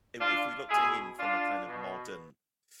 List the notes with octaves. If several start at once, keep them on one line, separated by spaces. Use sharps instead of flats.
D4 F4
B2 E4 G#4
D4 F4
B2